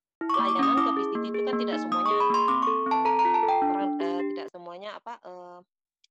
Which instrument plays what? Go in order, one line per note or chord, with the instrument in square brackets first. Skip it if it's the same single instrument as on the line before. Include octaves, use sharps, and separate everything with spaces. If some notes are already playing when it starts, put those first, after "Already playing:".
[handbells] E4
C#6
D6
A#3
D6
C#4 D#6
E4 D6
G#4
A#3
G#4
A#3
D#4
A#3 D#6
C#6
G#4
B5
A#3 C6
C4 D6
C#6
A4
C4 A5
A4 A#5
A#5
F4
A5
A4
G5
D4
D4
G4
G4